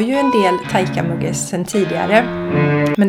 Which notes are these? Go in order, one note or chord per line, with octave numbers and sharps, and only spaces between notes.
B4
D2 C#3
F3 D#5
D3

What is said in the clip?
ju en del taika-muggar sedan tidigare. Men